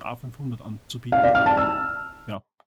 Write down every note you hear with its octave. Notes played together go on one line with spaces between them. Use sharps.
F5
D5
F6
A5
E6